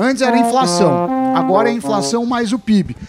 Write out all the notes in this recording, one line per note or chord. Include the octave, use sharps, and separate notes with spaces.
A#3
F3
C4
C#3
C#3